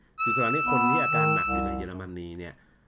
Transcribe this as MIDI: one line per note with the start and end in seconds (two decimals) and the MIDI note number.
0.20 1.89 88
0.64 0.99 59
1.10 1.34 51
1.41 1.83 36
1.91 2.06 42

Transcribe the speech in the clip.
คือตอนนี้คนที่อาการหนักอยู่ในเยอรมนีเนี่ย